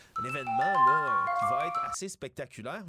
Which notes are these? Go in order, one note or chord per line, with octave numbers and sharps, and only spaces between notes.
E6
E7
G5
A6
C6
F6
C#6
F5
D6
D7
E6